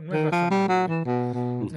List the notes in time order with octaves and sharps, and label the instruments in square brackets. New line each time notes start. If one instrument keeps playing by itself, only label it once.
[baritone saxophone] D#3
F3
G3
F#3
E3
B2
B2